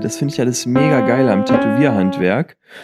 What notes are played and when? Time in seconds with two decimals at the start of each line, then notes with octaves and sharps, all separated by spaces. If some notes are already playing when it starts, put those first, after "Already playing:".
Already playing: E4
0.75 C4
1.49 C4
1.54 C#4